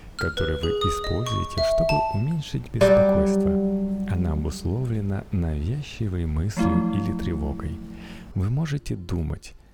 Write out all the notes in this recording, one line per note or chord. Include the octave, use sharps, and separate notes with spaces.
F6
B4
G#4
D#6
D#5
C#6
E5
A5
F#3 G3 D5
F3 F#3 A3 E4